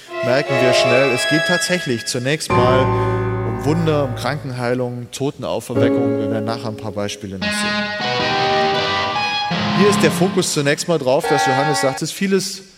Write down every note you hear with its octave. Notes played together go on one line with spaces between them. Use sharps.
F4 E5
F4 G#4 C#5 D#5 E5
G#4 D6 E6
E5 G#6
A1 F#3 A5 C6 D7
C#4 G#4 C#5
G#3
F#4 B4
D#4 G4
B4 D5
G#5
F3 G#3
C#4 A#4 F#5 G5 A5